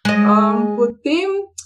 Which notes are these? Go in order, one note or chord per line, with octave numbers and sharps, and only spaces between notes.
G#3 D#5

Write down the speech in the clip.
Um, potem